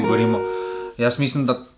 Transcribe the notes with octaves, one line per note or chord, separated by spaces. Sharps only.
F#4 A#4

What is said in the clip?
govorimo. Jaz mislim, da.